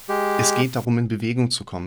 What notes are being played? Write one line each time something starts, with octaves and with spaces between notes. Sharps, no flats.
G#3 G4